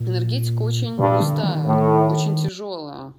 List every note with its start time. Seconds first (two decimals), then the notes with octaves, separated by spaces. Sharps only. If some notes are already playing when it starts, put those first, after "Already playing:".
Already playing: A#2
0.98 G2 A#2
1.20 D3
1.43 D#3
1.66 A2